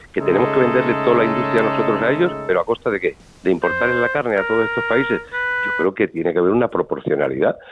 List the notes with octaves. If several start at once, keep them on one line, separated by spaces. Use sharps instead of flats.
C#3 G#3 A3 C#4 D#4 A4
C5
A#4
B4